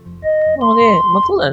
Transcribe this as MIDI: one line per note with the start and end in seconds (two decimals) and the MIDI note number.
0.24 0.55 75
0.62 1.27 84